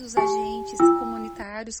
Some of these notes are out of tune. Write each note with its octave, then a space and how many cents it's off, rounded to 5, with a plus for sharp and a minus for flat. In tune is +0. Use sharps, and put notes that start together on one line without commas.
G4 +0 G#5 +25
F4 -40 G5 +40 E6 +0